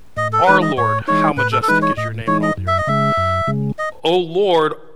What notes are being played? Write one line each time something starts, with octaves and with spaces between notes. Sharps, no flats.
A2 D#5
A4
E3 G#3 D#4 B4
D#5
A2 C#5
E3 G#3 D#4 C#5
A2 B4
A4
A4
E3 G#3 D#4 B4
C#5
A2 D#5
E3 G#3 D#4 C#5
D#5
F#2
E5
D#5
C#3 G#3 E5
F#2
C#3 G#3
D#5